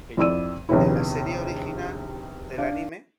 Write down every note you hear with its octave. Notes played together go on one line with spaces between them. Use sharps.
F2 E4 D5 E6 D#7
A#1 D#2 C3 B3 E4
D4 F5